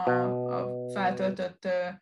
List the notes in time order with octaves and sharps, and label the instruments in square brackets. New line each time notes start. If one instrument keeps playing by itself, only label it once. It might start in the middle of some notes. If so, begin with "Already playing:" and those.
[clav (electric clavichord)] B2